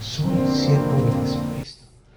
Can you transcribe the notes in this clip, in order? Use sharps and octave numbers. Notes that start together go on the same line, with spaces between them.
F2 B2 D3 A#3 C4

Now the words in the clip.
Soy siervo de Jesucristo.